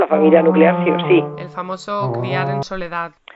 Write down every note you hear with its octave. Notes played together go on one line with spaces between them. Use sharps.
G3
F#3
F3
F#3
F3
F3
D3
C3
A#2
B2
C#3